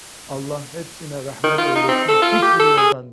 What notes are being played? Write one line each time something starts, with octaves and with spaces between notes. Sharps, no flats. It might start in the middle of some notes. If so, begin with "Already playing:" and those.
D#3
F4
D#4
C4
A4
F4
G4
A4
G#4